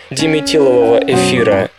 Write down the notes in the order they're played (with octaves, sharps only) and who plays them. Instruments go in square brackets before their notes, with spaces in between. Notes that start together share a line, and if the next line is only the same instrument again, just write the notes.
[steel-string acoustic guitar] C#4
[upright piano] E4 B4
[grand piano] E5 F#5 G5
[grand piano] F#2 B2 F#3 [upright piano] C5 F#5 D#6
[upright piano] A2 C#4 [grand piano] D6
[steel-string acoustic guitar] G2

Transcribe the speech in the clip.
диметилового эфира